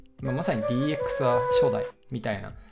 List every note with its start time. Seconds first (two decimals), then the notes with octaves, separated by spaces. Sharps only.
0.25 C#5
0.44 C#5
0.62 D5
0.80 C#5
0.98 B4
1.10 C#5
1.22 B4